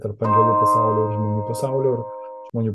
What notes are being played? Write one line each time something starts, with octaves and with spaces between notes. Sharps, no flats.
D#4 C5